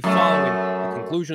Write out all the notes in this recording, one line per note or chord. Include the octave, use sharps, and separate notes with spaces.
F#2 A3